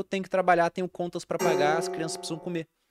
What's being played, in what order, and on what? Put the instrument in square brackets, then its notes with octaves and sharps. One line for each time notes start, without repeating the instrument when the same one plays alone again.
[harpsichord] F3 F#3 G4 D#5 A#5